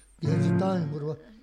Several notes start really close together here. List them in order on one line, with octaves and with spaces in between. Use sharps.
A2 C#3 F3